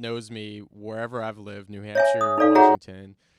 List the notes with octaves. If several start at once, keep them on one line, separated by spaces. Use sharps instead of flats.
C#5 E5 G#5
D#6
D#4 A4 D5 F5
F#4 G#4 C#5 E5 F#5 A#5